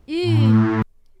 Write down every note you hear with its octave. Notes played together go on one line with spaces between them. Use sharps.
A2